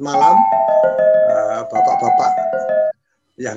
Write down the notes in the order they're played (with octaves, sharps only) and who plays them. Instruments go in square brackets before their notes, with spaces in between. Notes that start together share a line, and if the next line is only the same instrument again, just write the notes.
[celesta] G5
A5
G5
E5
D#5
C5
D#5
D#5
E5
F#5
G5
F#5
F#5
E5
C5
D#5